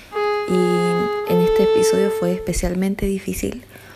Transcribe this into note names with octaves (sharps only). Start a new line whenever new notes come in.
G#4
G#4
A4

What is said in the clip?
Y en este episodio fue especialmente difícil